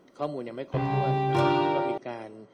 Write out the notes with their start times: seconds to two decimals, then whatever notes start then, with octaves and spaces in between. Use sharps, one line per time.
0.74 C2 C#3 G4
1.35 D#3 D4 F4 A#4 D5